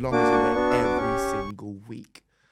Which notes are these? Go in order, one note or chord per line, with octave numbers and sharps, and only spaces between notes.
A#3 D4 F#4 D6
C#6
B3 D4 F#4
E6
D6
C#4 G4 C#6